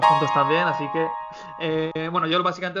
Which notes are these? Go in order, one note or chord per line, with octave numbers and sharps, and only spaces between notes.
D#5 G#5 A#5 C6 C#6